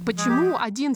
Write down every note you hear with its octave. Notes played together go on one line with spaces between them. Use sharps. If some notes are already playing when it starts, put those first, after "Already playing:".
Already playing: F3
G#3 G#4
G4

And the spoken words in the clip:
Почему один